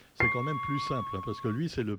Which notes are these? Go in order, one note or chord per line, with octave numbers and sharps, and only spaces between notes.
C#6 C7